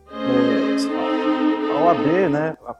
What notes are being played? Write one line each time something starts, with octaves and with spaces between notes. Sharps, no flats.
A3 C#4 G#4 C5 D#5
C4 D#4 A4
C4 D#4 A4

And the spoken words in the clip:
é, a, a OAB, né,